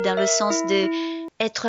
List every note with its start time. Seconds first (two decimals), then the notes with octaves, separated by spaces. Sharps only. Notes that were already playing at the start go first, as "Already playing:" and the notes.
Already playing: A#4
0.17 E5
0.50 E4
0.83 E4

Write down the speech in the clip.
dans le sens de être